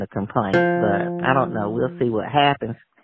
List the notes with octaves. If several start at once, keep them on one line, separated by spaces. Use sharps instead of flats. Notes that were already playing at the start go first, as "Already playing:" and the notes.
F3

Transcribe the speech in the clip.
the complaints. But I don't know. We'll see what happens.